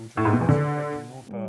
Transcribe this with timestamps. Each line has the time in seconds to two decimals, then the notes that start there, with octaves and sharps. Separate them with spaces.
0.17 A2
0.25 G#2
0.33 B2
0.41 E2
0.49 D3